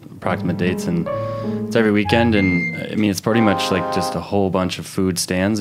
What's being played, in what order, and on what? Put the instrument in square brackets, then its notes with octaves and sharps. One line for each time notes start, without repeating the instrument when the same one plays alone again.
[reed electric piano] G#2 [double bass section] G3 A3
[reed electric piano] G#3
[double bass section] G1 A2 [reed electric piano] C#5 D5 C#6
[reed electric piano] G#3 A3
[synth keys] F#2 D3 [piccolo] G#5
[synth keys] E3 A#3 [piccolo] C7
[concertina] G#3 C4 D#4 F4 G4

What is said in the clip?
approximate dates and it's every weekend. And I mean, it's pretty much like just a whole bunch of food stands.